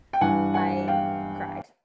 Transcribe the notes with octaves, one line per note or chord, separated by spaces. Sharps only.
G5
G2 E3 F#5 G#5
F#5 G#5
F5 G5